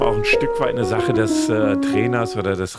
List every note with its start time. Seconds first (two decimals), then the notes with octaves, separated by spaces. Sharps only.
0.01 G#4
0.33 A#4
0.66 B4
0.82 F#4
0.98 F4
1.14 E4
1.29 D#4
1.61 C#4
1.93 F#4